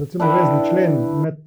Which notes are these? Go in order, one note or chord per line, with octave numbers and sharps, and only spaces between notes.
D4 E4 B4 G5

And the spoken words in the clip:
recimo, vezni člen med